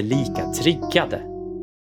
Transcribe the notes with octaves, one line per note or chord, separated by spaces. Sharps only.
G1 G2 D3 F#3 E4 F#4
E4 F#4
E4 F#4
D#4 F4